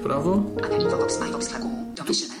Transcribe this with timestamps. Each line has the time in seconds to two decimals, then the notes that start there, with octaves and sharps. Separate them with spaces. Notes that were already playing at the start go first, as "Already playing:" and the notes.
Already playing: A#3 G#4
0.15 G#2
0.35 G#2
0.56 G#2 A#4
0.71 G#4
0.78 F3
0.85 A#4
0.92 C5
0.99 D#4 A#4
1.20 A#3
1.42 A#3
1.62 A#3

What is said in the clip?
prawo. Ania Infobox iVox HQ. Domyślne.